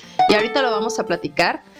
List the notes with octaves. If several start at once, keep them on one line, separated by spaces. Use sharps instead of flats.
F#5
G#4
A4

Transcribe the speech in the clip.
y ahorita lo vamos a platicar,